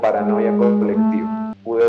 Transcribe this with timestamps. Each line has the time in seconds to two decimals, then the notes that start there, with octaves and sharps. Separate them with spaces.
0.15 G#3
0.91 A3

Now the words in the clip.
paranoia colectiva. Pude